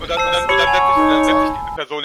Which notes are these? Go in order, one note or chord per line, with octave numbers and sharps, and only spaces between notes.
C5 A5 E6 C7
G4 C#5 B5
F#5 G#5
D#4